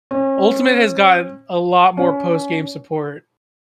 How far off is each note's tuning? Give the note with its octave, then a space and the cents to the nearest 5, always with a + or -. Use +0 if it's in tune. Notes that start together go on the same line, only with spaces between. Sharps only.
C#4 -40
C#4 +25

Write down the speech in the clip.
Ultimate has got a lot more post game support